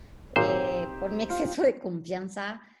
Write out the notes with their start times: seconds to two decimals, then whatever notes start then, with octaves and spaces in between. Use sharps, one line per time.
0.36 G#1 A#2 C4 D#4 G4 C5
1.30 F4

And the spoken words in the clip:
Eh, por mi exceso de confianza